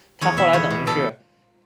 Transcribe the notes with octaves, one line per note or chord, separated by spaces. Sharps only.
E2 C#5
B2 E5
E2 C#5
B2
B2 A4